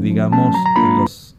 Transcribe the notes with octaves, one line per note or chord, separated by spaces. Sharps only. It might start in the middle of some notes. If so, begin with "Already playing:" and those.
Already playing: F3 A3 C#4
F3
A3 C#4 A5
F#3 A#5
A#5
A#3 D4 F4 B5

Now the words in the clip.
digamos, en los